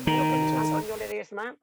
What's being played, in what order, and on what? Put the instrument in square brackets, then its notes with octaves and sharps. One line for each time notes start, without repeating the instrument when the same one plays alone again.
[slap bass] D#3 [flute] A#5